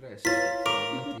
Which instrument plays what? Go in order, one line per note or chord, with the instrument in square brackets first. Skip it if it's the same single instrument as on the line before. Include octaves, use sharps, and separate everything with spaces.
[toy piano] E4 B4 C#5 [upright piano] F4 [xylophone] A6 B6
[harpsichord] A#4 [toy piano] D6 [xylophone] D7